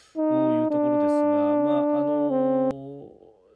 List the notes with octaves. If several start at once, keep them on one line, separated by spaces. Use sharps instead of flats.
D#4
D4
C4